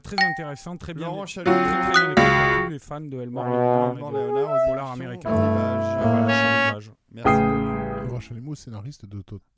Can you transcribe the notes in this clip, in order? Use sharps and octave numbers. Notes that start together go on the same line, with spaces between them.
G5 A#6
F#3 C4 F4 F#4
D#6 F#6 B6
C#2 F#4 F5
B2
G#4
E5
G2 A3 E4
A2 A#3
C#4 C#5
A1 C#3 G5 D#6 C7